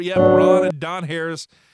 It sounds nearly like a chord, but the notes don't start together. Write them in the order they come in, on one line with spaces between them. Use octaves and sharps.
F#3 D4 B3